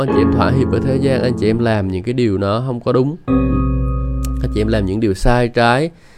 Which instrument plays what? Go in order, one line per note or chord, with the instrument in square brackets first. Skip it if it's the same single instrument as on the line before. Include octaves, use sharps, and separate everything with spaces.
[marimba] F2 C#4 [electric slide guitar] A2 F3 [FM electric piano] G#4
[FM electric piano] A#1 C3 B3 C4 C#5 D#6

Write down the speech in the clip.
Anh chị em thỏa hiệp với thế gian anh chị em làm những cái điều nó không có đúng. Anh chị em làm những điều sai trái